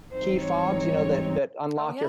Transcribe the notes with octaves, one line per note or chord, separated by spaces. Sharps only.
G#2 E3 G3 C4 D#4 C5
C#5